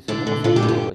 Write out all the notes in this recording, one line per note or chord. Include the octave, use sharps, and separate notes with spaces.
D3 D4
D3
D3 F4
G4
G2
G4